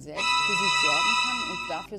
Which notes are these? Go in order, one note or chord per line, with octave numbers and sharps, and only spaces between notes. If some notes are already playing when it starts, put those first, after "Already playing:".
B5 D#6 E6